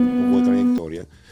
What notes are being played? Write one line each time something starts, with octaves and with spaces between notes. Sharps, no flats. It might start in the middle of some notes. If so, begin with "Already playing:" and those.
Already playing: B3